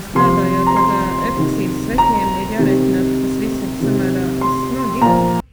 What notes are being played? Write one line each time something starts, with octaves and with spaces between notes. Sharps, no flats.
C3 F3 C6
A#5
C6
C3 D#3
A#5
C3 D#3
C3 D#3
C6
A#2 F3 A#5